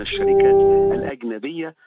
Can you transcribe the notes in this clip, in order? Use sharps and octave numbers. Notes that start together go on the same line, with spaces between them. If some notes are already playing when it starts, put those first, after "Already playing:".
G2 E3 G3 G4